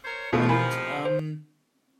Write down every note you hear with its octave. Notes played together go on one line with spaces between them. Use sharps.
A#4 C5 C#5
E2 B2 F3 A3 E4 F4
C3 D#3 F3 E4 A#4 G#5 B5
C5